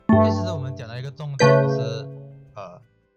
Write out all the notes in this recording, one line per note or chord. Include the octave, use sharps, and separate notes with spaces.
G2 A3
C#3 A3 B4 G6